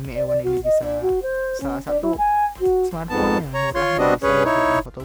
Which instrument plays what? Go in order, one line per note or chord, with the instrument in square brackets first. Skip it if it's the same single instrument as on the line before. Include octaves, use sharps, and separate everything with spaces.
[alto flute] D5
D5
F#4
D#5
D4
F#4
C5
C#4
D4
E4
G#5
F#4
[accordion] F2 G#2 B3 A5
C#5 A#5
F4 C#5 C6
G3 B3 C4 D4 F#4 D#5
G2 C#4 G#4 B4 C#5
D#4 E4 C#5